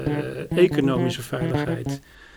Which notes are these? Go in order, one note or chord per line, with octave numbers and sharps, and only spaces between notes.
D3
E3
D3
E3
F3
E3
D3
E3
C#3